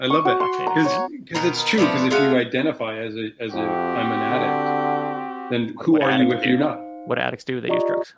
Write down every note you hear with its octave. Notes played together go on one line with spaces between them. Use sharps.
C#6
F#4
C6
A#5
C#5
B2 D#3 A#4
F3 A3 B3 D4
G#3 A3 F#4 F5
F2 C4 F#4 G4
D3
D#4 C5 F5 C#7
F4 G4 D5 D#5 A#5 C#6